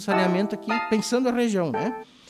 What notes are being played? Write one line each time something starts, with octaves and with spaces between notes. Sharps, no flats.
E4 G4 D#5 F#5 A5 E6
F5 A5 A#5 D#6
A4 G5